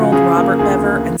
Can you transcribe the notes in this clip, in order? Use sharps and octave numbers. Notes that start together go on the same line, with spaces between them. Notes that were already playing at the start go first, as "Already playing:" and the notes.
Already playing: C#3 F3 F#4
C#3 G#4
A#3
D2 G#4
A#3